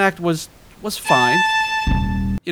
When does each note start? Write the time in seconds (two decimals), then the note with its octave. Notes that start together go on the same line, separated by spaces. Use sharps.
1.06 A5
1.87 D#1 G3